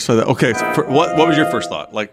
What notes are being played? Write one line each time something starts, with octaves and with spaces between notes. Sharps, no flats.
A#1 C#3 B3 D#4 E4 G5
E2 F3 D#5 F5